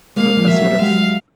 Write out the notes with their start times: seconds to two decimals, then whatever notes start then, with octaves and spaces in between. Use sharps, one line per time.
0.16 G#3 A#3 F5
0.37 F3
0.48 F#3 E5
0.65 G3
0.79 F#3 G#3 F5